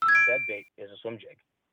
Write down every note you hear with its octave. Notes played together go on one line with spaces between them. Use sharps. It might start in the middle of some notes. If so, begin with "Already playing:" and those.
E6
G#6
D7